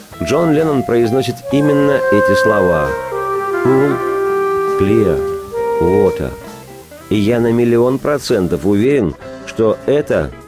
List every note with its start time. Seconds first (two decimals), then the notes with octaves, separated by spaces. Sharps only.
0.19 E5
0.45 F5
1.43 C#5
1.61 C5
2.85 A#4
3.12 G4
3.38 G4
3.52 F4
3.65 E4
3.78 F4
3.91 G4
5.52 A#4